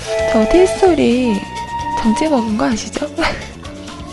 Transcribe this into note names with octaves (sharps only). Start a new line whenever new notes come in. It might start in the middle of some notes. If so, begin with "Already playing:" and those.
A4 E5 G5 G#5
A#5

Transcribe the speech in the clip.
저 티스토리 정지 먹은 거 아시죠?